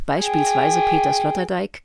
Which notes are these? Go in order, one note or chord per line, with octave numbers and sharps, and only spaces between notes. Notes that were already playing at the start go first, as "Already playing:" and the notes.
G#4 G5